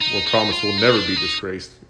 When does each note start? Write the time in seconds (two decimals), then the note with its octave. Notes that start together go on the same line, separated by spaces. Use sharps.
0.01 D#4
0.26 D#4
0.52 F4
0.78 D#4
0.88 C4
0.97 D4
1.16 D#4